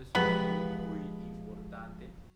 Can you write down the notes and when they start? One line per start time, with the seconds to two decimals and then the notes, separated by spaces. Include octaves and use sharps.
0.15 F3 G#3 B3 G4 B5